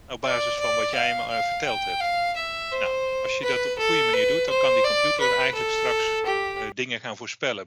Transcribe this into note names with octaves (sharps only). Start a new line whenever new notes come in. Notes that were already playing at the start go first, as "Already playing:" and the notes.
D5
D5
F5
F5
G5
F5
E5
C5
B4
A4
B4
C5
D5
B4
A4
G4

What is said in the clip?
Op basis van wat jij hem verteld hebt. Nou, als je dat op een goede manier doet, dan kan die computer eigenlijk straks dingen gaan voorspellen.